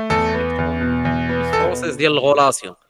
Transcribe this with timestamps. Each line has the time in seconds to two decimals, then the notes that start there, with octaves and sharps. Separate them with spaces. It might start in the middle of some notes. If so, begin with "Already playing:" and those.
Already playing: A3
0.10 E2 A4
0.34 B3
0.58 E2
0.81 B2
1.05 E2
1.29 B3
1.53 A4